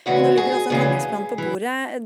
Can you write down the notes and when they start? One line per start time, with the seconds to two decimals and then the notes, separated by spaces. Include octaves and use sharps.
0.06 D2 C#3 E3 F#4
0.37 G#4
0.70 D2 C#3 E3
1.38 E3